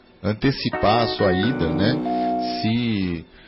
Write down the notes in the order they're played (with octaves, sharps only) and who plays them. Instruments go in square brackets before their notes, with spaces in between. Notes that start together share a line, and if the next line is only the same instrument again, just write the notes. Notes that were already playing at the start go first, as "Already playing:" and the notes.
[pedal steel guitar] D#4 F#4 A4
F#4
[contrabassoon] B1 [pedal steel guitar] D3 D#3 F#6
[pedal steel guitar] F5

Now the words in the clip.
é antecipar a sua ida, né, se,